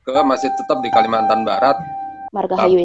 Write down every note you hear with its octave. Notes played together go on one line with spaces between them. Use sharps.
G5
G5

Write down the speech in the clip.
ke masih tetap di Kalimantan Barat. Margahayu